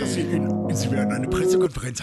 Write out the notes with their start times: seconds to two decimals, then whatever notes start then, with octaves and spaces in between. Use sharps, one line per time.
0.01 G#1
0.17 F3
0.33 G#2
0.48 G#2
0.64 G#1
0.80 G#1
0.95 G#2
1.12 G#1
1.27 F#3
1.44 F#3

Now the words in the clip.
dass sie, in, sie werden eine Pressekonferenz